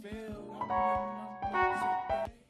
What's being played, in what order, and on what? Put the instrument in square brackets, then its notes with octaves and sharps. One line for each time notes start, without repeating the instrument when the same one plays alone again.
[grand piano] B5
[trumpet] C#5 [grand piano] F#5 A#5
[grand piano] G5
[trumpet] F#4 [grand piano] F#5 A#5
[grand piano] B5
F#5 A#5
E5 G5